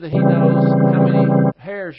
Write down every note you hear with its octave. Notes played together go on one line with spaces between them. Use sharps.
C#3 E3 G3 C4